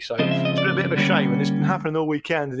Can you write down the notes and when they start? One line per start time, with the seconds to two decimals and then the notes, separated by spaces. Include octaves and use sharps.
0.19 C#3 F3 G#3 C4 D#5
0.31 E5
0.45 D#5
0.58 D5
0.96 D3 G3 A#3 C#4